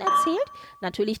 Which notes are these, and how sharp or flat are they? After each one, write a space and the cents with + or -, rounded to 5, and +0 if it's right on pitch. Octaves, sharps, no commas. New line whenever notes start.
D6 -40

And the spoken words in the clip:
erzählt. Natürlich